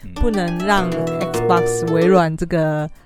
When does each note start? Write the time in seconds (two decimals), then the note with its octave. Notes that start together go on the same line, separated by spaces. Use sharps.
0.16 D4
0.34 G4
0.48 G#5
0.60 E5
0.77 B2
0.92 E3
1.07 E5
1.21 F#4
1.34 A#2
1.57 D5
1.87 A4
2.01 D4